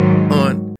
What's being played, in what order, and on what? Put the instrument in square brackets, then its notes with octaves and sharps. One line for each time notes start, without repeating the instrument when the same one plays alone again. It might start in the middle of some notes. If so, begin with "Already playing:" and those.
Already playing: [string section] G#2 D#3 F#3